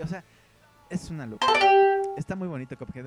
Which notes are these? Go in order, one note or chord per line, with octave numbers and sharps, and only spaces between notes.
C5
A4
D5
G4